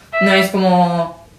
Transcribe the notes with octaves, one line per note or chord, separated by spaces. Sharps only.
E5